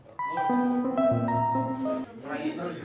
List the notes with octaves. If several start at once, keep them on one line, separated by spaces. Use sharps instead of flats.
B5
G5
B3
C4
E5
A#2
A#5
C4
D#5